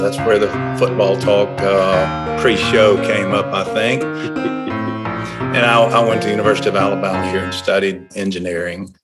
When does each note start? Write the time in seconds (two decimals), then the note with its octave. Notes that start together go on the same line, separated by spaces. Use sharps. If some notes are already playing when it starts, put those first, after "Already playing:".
Already playing: C#3
0.18 C#2
0.53 C3
0.88 F#3
1.23 C#3
1.58 C#2
1.92 D#2
2.26 A#3
2.62 A#2
2.97 C#4
3.31 C#3
3.66 A#3
4.01 D#3
4.36 C4
4.70 A2
5.05 A#1
5.40 C3
5.75 A#3
6.10 F3
6.44 C#3
6.79 C#3
7.13 F#2